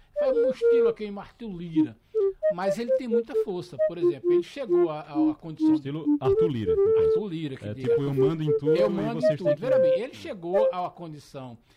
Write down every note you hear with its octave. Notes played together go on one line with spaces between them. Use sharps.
D5
C5
A#4
C5
A#4
D#4
A4
G4
D#5
D5
C5
A#4
A4
D#5
F4
F4
F4
D#4
D#4
D4
G4
A4
A4
G4
A4
A#4
G4
A4
A#4
C5
D#5
D5
C5
D5
C5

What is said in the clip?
Faz um estilo aqui em Arthur Lira. Mas ele tem muita força. Por exemplo, ele chegou à condição. Estilo de... Arthur Lira, no caso. Arthur Lira, que é, diga, Tipo, eu mando em tudo eu mando e vocês em tudo. Que... Veja bem, ele chegou à condição